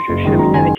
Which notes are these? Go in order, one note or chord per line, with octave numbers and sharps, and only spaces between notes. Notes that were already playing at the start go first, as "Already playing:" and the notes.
Already playing: C6
F#1
F#2 D#3 G#3
F#1 A#5
D#3 G#3 G#5